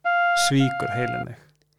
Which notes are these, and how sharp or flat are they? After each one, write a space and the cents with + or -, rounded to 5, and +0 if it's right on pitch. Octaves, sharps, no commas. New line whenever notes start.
F5 +0
F5 +5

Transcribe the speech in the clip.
svíkur heilinni